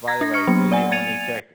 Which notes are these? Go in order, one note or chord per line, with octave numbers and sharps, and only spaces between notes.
A#5 G#6 A#6
D4 A#6
C#6 F6 C#7
F#3 A#3 B3
D5 F#5 G#5
G#6 A6 C#7 D#7 F7